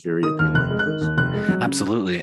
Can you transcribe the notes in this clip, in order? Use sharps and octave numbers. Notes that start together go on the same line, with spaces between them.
D#3 D#6
D#2 F6
F1 F#6
G#3
F#6
D#3
D#2
F1 F#6
G#3
F#3
C#3